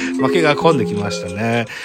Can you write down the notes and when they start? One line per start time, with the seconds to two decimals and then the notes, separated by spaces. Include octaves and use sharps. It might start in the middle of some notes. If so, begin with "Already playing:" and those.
Already playing: C4 F4
0.19 G#4
0.61 F3
1.05 C5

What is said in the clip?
負けが込んできましたね。